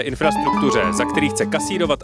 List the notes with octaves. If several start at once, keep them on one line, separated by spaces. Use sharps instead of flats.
G#3 G#5
D4 A5
B5
G#3 D6
A4 C#6
G#3 C#6
D4 A5
G#3 G#5
A4
G#3
D4 A5
G#3